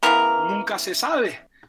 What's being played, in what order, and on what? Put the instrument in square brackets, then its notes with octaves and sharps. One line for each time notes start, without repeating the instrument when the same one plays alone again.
[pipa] C#3 E3 G#3 B3 A#4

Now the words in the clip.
nunca se sabe